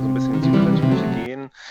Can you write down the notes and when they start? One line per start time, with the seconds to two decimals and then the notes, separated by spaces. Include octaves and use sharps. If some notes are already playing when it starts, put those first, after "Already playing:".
Already playing: C3
0.33 D#3
0.43 C3 E3
0.53 E3 G3
0.62 C3
0.73 D#3
0.82 C3
0.91 F#3 A3